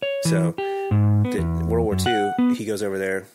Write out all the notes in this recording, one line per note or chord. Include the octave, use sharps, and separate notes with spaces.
C#5
E3
G4
G#2
B3
E2
F#2
F#5
B3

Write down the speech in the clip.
So that World War II, he goes over there.